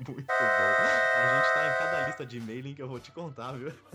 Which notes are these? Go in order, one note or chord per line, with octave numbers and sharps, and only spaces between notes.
C5 D#5 E5 F#5